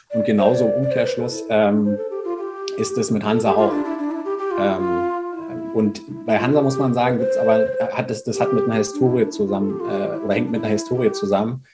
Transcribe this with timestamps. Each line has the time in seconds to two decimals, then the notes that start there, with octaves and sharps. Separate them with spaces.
0.11 D5
0.38 C5
0.52 D5
0.82 D5
0.91 C5
1.05 B4
1.18 A4
1.31 E4
1.71 D4
1.85 C5
1.98 A4
2.11 G4
2.25 F4
2.38 G4
3.31 A4
3.45 G4
3.58 F4
3.66 E4
3.72 D4
3.85 E4
3.99 D4
4.11 E4
4.25 G4
4.38 G4
4.51 F4
4.65 E4
4.77 F4
5.32 E4
6.07 D4
6.12 E4
6.26 E4
6.38 F4
6.52 G4
7.05 B4
7.19 C5
8.32 G4
8.94 D4
9.06 E4
9.20 D4
9.33 E4
9.46 F4
9.59 A4
9.70 G4
9.80 F4
9.90 G4
10.13 E4
10.33 D4
10.47 D4
10.54 E4
10.93 G4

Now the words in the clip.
Und genauso im Umkehrschluss ähm, ist es mit Hansa auch. Ähm, und bei Hansa muss man sagen, gibt es aber, hat es, das hat mit einer Historie zusammen äh, oder hängt mit einer Historie zusammen.